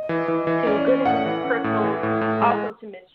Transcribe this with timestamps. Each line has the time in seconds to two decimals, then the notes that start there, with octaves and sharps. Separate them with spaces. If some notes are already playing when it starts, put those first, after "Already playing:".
Already playing: D#5
0.09 E3
0.28 E3
0.47 E3
0.67 C#4 D5
0.86 C#4
1.05 A2 F#5
1.26 E3
1.44 C#4
1.64 A2
1.84 E3
2.03 A2
2.21 A2
2.42 G#3